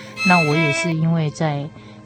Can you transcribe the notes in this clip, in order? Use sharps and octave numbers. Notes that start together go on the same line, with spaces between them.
E6 C7
E4